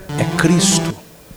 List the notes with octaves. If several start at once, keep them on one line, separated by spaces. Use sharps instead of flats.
D3
E3
F3
F3
G3
E3